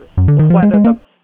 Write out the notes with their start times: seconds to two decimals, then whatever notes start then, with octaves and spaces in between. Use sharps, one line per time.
0.17 F#2
0.28 D3
0.39 D#3
0.50 F3
0.63 G#3
0.74 G#3
0.84 A#3